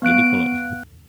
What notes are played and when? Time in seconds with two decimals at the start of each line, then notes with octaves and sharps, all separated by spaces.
0.02 B3 F5 F#6 D7